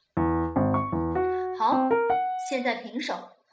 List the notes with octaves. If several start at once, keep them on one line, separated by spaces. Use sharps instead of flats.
E2
G#1
C#6
E2
F#4
C4
A#4
F#5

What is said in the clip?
好，现在平手，